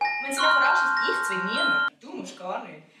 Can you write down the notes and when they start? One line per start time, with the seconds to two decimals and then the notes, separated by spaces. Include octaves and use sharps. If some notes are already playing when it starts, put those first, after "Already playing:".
0.01 G#5 A#6
0.37 C6 C#6 F6 F#6
0.62 A5 G6
0.97 A#6
1.55 F6 G7